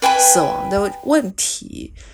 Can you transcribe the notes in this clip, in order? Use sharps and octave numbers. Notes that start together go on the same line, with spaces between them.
B4 G5 G#5 B5